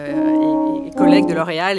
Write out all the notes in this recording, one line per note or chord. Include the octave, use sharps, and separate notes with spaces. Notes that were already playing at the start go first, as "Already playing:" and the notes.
C#4 D#4
G#2 F3 C4 D4